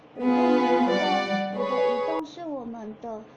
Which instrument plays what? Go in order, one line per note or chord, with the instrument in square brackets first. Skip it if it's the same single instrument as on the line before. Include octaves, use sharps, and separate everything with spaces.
[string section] B3 F4 G#4 B4
G3 D5 F#5
G#4 B4 C#5